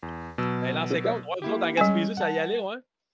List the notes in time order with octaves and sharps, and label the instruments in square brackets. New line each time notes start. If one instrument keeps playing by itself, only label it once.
[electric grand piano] E2
B2 F#3 E6
A#3 E4 G4
[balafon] G3 G#5 [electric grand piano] G#3 C#4
[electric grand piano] F#5 A5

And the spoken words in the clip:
ben, l'an 50, ouais, vous autres, en Gaspésie, ça y allait, ouais.